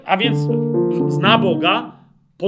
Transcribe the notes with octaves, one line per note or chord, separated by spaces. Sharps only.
D3
A#3
F3
D3
A#2
D#4